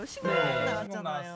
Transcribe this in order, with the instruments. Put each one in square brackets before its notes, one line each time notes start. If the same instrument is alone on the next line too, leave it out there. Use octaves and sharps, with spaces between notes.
[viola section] E3 B4 F5 [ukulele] C5 E5